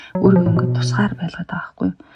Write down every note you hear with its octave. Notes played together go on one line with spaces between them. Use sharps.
F#3
B2
F3
A2
B2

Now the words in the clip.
өөрийгөө ингээд тусгаар байлгаад байгаа байхгүй.